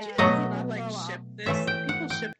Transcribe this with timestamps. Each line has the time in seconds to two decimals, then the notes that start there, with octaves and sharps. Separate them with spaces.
0.18 B2 F#3 A3 D#5
1.46 A2 E3 A3 E5
1.67 G5
1.89 F#5
2.10 G5